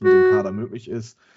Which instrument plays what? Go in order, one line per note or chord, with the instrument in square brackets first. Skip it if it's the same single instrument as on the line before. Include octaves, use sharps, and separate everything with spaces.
[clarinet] F#4